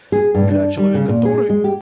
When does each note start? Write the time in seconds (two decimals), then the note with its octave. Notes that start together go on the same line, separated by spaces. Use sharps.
0.12 G#4
0.35 G2
0.50 D4
0.78 G3
0.94 C#3
1.09 A#2
1.25 G#4
1.50 G#3
1.64 G4